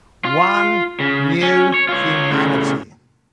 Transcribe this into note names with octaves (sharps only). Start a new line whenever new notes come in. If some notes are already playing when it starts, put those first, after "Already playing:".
F4
C#3
C#4
C#5
F4 C#5
A2 C#3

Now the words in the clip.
one new humanity.